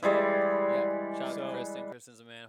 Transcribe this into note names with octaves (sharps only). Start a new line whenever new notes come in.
E3 G3 G#3 D5